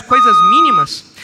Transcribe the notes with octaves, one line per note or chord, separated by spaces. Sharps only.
D#6